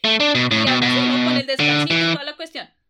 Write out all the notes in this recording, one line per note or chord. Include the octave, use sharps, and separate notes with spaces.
A3
D4
B2
A2
B2
B2
D3
E3